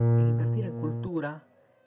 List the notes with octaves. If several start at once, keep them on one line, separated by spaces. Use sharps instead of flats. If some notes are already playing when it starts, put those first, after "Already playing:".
Already playing: A#2
A#2